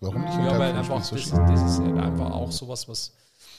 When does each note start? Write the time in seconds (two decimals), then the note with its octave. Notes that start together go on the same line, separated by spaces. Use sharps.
0.14 F3
1.30 F2
1.72 E2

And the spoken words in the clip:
Warum nicht am ja, Tag weil vorm einfach, Spiel? Das, das ist halt einfach auch sowas, was